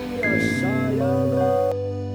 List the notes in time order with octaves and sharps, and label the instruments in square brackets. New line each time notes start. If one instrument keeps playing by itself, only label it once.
[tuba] A1 [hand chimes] A#3 G#6 C7
[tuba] C3
[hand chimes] C#5
C#5 F#5